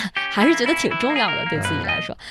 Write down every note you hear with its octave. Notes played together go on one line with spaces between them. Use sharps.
C#4 G4
E3
E4
A#3
E4
C#4
E3 E4
A#3
G#4
A#3 A#4
A#3
B2 B4
G3 D#5